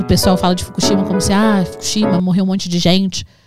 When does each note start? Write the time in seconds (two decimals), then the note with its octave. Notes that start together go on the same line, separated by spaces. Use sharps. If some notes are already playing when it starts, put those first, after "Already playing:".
Already playing: B2 G#4
0.23 B4 D5
0.83 F#2 D3 G#3 A4 C#5
1.13 G#4 B4
1.43 A4 C#5
2.02 C#3 G#3 A4 C#5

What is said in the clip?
O pessoal fala de Fukushima como se, ah, Fukushima morreu um monte de gente.